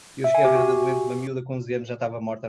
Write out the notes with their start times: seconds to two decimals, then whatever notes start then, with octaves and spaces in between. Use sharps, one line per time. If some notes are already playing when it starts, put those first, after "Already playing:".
0.24 E5
0.35 G#5
0.45 G4
0.55 F#4